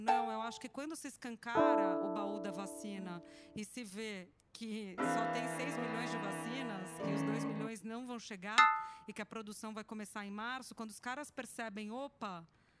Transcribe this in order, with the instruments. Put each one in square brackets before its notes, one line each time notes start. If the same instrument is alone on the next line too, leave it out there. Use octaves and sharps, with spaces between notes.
[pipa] A4 F5 G5 A5
[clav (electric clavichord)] D4 E4 A4
[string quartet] E3 A#3 [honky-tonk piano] C4 D4 G#4 [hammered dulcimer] B4 E5 F5
[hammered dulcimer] B3
[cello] D#3 C#4 [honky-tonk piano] A3 D5
[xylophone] A5 D#6 E6 F#6 A6 C7